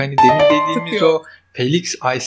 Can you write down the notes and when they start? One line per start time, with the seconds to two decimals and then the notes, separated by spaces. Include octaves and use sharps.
0.18 A5
0.29 D#5
0.39 D5
0.50 C6